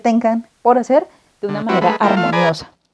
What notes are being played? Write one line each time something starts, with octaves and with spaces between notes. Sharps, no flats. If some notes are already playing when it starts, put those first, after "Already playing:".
D3
F#3 G3 C4 E4 F#4 B4
G#3 A3 B4
A3 E4 F4 G4 A#4
A3 F4 F5
G#4 B4 D5 G#5 A#5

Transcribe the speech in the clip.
tengan por hacer de una manera armoniosa.